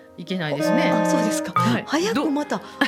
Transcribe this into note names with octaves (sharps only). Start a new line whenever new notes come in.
F3 D#4 D5
B2 F3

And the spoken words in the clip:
いけないですね。あそうですか。はい早どくまた